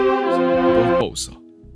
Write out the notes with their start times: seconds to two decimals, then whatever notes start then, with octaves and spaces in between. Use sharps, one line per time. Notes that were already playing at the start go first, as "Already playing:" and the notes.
Already playing: C4 G4 C5
0.29 F3 C4 F4 C5